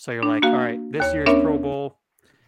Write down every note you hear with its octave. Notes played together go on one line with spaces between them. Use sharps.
D4
A#3 F#4 F5
D#2 C#5
B3 C#4 D4 A#4 C#5 E5